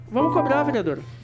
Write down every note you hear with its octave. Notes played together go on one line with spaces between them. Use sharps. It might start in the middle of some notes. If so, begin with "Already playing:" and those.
B2 B3 D4 B5 D6
G5 B5
B5
F5 A5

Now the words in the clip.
Vamos cobrar, vereador.